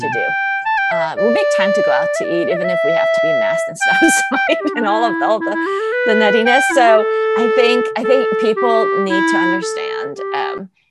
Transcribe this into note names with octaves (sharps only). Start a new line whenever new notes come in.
A5
G5
A5
G5
E5
D5
E5
D5
E5
D5
E5
G5
G5
E5
G4
D4
E4
E4
E4
G4
A4
B4
G5
E4
G4
A4
A4
G4
E4
A4
G4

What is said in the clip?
to do uh, we make time to go out to eat, even if we have to be masked and stuff outside and all of the, all the, the nuttiness. So I think I think people need to understand um,